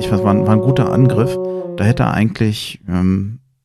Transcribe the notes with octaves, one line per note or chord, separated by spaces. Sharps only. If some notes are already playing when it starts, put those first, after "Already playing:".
Already playing: F#3
F3